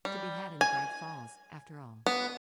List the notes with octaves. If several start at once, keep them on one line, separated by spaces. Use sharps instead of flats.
G3
G#5
B3